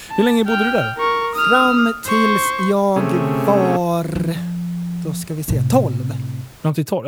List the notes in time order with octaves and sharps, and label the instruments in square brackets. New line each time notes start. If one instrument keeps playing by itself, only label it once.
[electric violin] A5
G5 F6
A#4 C#6
D#6 F6
C5 C#6
[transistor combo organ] C3 A3 C#4 G#4
[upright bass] F3
A2 C3